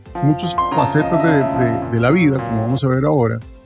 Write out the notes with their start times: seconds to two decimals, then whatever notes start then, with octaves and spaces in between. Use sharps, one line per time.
0.15 F3
0.43 F3
0.58 C6
0.71 C#3 A#5
0.78 A5
0.99 F3 D#5
1.13 E5
1.20 D#5
1.27 C#3
1.41 E5
1.54 F3
1.61 E5
1.82 A#2
2.10 F#3
2.39 A#2